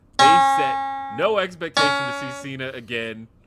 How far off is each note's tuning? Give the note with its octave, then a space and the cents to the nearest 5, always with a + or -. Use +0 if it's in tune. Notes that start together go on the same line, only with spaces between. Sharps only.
C#4 -30
C#4 +20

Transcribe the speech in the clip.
they set no expectation to see Cena again.